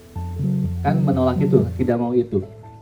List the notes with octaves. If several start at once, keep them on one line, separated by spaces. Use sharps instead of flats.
F2
C#3 F#3
F2
C#3 F#3
F2
C#3 F#3
F2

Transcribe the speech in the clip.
Kan menolak itu, tidak mau itu.